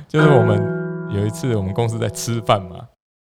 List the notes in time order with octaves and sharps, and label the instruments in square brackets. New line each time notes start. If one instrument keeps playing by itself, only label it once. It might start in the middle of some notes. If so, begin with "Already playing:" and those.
[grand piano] E3 F#3 F6 G6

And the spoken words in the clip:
就是我们有一次，我们公司在吃饭嘛，